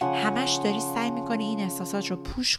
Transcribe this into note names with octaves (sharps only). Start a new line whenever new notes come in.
C#3 F3 F#5 G#5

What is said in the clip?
همش داری سعی می‌کنی این احساسات رو پوش